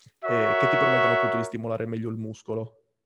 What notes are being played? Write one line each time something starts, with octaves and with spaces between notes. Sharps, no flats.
F#4 A#4 C#5 E5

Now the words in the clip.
eh, che ti permettono appunto di stimolare meglio il muscolo.